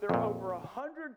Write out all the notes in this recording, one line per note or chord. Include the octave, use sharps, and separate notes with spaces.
F2 A#2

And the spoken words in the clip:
there are over a hundred